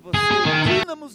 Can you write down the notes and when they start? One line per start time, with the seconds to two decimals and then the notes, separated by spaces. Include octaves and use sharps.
0.14 G#4
0.31 G#4
0.46 D#3
0.66 A3